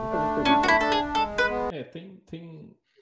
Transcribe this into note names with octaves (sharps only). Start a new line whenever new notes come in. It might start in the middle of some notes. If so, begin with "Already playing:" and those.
Already playing: A3
D4
A3 C#4
F#4
E4
D4 A4
G#4
G#3 A4
B4
B3